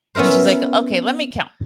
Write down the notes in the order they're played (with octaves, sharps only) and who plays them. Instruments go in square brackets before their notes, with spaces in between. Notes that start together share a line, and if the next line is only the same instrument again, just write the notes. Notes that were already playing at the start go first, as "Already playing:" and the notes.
[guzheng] B3 C#4 E4 A#4 C5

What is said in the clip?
And she's like, okay, let me count.